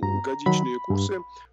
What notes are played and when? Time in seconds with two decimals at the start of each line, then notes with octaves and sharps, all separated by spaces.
0.02 G2 A#5
0.46 D#3 F#3 B5
0.90 G2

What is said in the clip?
годичные курсы